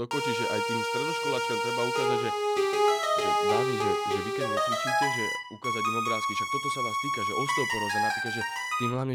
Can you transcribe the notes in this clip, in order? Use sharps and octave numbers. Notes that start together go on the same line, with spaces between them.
A#4
G#4
G4
G#4
E5
D#5
G#4
G4
G#4
G4
C#5
D#5
E5
G#5
B5
C#6
D#6
C#6
B5
A#5
G#5
G5
G5
A#5
B5
D#6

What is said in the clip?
dokočiť, že aj tým stredoškoláčkam treba ukázať, že že dámy, že, že vy keď necvičíte, že ukázať im obrázky, však toto sa vás týka, že osteoporóza, napríklad, že tým hlavne